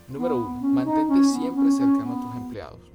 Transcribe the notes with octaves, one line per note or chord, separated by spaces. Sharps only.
B3
C#4
D#4
C#4
B3
C#4
C#4
B3